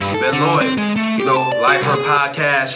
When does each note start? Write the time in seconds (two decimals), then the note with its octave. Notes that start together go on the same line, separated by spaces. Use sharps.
0.01 G2
0.14 A4
0.33 D3
0.61 C4
0.78 G#3
0.96 A3
1.20 G4
1.36 A5
1.52 D5
1.68 F#4
1.81 C2
1.95 G#4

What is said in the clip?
Yvette Lloyd, you know, Life Her podcast.